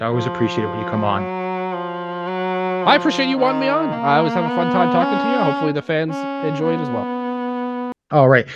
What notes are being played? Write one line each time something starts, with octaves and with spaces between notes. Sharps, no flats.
F3
F#3
F3
F#3
F3
D#3
A#3
B3
C#4
C#4
B3